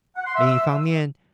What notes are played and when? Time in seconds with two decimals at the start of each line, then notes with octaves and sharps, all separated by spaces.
0.17 F#5
0.26 C6
0.36 E5
0.45 E6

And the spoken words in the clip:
另一方面，